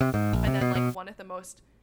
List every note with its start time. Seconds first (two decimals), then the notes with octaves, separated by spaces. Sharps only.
0.01 C3
0.14 G#2
0.33 A#1
0.47 C3
0.61 B2
0.75 B2